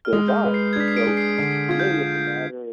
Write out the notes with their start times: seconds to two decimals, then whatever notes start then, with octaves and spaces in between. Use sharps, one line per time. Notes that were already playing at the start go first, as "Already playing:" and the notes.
0.05 F6
0.13 G#3 D#6
0.28 G6
0.34 F6
0.44 B4
0.54 C7
0.73 G#6
0.76 D4 B6
0.88 C7
0.97 D7
1.06 G#4
1.17 C7
1.38 D3 C7
1.69 F4 G#6
1.79 G6